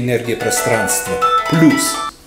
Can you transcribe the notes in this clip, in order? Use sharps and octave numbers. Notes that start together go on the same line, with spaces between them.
F#4
B3 F#5
D4 E5
B3 F#5
F#4
B3 C6
A4 E6
A3
B5
E4
A3 B5
A4
D6